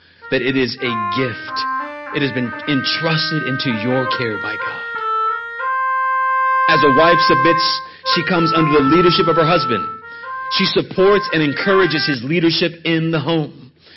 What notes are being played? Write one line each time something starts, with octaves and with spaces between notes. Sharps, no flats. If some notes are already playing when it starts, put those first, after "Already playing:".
A#4
G4
F4
D#4
C4
D4
C4
D4
D#4
D4
D#4
D#4
D4
D#4
C5
A#4
A#4
C5
A#4
A4
A#4
C5
C5
A#4
A4
F4
A4
A4
A#4
C5
C5
C5
C5
A#4
G4
F4
G4
G4